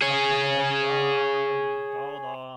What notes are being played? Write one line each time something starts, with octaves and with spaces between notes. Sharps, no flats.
G#4 C#5